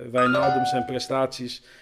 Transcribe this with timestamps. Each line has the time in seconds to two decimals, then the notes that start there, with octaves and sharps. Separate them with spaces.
0.18 D#6
0.26 F6
0.35 D5
0.43 F#5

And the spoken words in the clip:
Wijnaldum zijn prestaties,